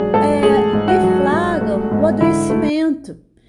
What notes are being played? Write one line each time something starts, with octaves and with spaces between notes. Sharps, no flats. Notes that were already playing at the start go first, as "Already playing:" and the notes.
Already playing: G#2 F#3 D4 G#4
G#2 A4
A3 G#4
G#2
F#4
F#3
G#2
A3
G#2
D3 E4
A3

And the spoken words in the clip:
é, deflagam o adoecimento.